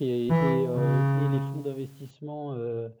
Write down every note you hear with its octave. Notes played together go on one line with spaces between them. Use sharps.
E3
C#3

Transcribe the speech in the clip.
Et, et, et les fonds d'investissement